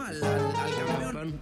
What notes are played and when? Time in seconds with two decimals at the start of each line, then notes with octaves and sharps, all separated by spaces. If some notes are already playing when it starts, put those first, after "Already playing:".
0.22 G#2 D#3 G3 G#4
0.38 A4
0.54 A#4
0.67 A#4
0.71 B4
0.86 C3 E3 A3 A#4